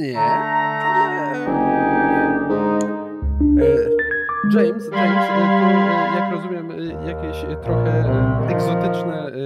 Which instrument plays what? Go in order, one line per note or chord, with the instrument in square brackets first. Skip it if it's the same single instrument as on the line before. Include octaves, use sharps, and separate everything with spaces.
[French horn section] D3 [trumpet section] A3 A#5
[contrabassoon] F#1 [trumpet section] D#4 G4 G#5
[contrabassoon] G#2 [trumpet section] D#4
[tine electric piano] C#2
D4
A#4
A#4
A6
G#6
D6
G#3
A#4
[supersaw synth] G3 F5 B5 C6 G#6
[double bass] D#2
A#1 A#2
C2 C3
D#3 F3